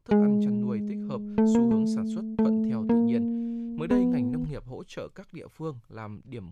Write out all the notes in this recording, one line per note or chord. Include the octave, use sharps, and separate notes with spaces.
G#3
A3
A#3
A3
A3
A#3
B3